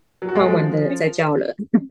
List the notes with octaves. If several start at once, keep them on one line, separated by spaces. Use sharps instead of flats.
F#3
F#4
G#3
A3
F3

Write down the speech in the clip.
慢慢的在叫了。